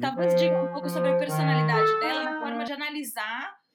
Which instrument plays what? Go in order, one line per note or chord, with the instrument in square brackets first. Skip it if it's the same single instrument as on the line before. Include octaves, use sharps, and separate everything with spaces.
[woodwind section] F3
F3
D#3
A4
D#4
A#3